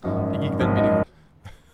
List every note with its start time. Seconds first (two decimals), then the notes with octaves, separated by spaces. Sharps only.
0.03 G#1 F#2 F3 D#4
0.59 G#1 F#2 F3 C#4
0.77 D#4